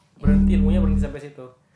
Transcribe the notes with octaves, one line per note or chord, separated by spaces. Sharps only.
D#1 G3